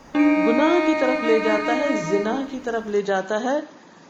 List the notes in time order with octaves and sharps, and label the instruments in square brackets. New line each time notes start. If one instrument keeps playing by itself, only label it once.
[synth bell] D4 D7 [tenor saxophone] D#4